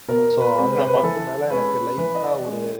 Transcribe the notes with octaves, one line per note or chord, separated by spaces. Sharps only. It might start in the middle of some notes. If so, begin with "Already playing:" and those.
B2 A#4
B4
G#3 C4
B4
C5
B4
E3 A4
G#3 C#4 B4
E3 B4
D#5
D5
G#3 C#4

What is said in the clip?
ஸோ அந்த. படத்து மேல எனக்கு லைட்டா ஒரு